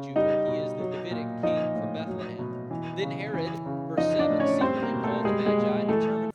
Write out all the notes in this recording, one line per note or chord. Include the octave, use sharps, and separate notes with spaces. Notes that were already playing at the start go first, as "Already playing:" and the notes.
Already playing: C#3
G3 D#4 D#5
B2
F#3
A#2
F3 D#4 D#5
A2
F#3
B2
E3
C#3
E3
C#3
F3 D#4 D#5
D4 D5
A2
C#4 C#5
G3 C4 C5
A#3 A#4
B2
A3 A4
G3 G#3 G#4
G#3 G#4
A#2
E3 A3 A4